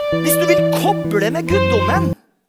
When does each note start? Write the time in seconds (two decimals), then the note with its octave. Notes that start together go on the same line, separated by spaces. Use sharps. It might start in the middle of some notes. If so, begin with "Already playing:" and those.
Already playing: D5
0.12 E3
0.58 E3
1.05 E3
1.50 F#2 C5
1.96 E3